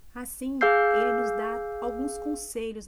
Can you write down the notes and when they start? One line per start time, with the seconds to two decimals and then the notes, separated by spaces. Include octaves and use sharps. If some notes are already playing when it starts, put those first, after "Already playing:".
0.61 G#4 F5 E6 G6 C7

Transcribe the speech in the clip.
Assim, ele nos dá alguns conselhos